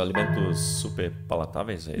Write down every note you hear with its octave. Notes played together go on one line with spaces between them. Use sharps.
F2 G#2 D#3 E3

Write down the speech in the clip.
alimentos super palatáveis, é isso?